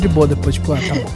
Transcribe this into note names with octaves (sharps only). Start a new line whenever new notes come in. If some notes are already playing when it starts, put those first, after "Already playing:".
F2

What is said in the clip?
de boa depois, tipo, ah, tá bom,